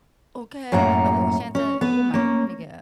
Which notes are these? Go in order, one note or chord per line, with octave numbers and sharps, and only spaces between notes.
F#2 A2 A#3 F#5 A#5
C#4
B3 B4
A#3 C#4